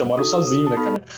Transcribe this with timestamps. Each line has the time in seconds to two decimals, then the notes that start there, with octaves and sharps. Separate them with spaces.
0.17 D#4 F#4 A4 D#6
0.32 E6
0.47 D#6
0.67 A5
0.77 B3 D#4 A4 B5